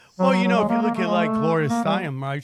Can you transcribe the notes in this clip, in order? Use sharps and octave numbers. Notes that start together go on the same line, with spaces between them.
F#3
F#3
F#3
G#3
A#3
A#3
A3
G#3
A3
A#3
G3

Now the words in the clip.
Well, you know, if you look at like Gloria Steinem, right?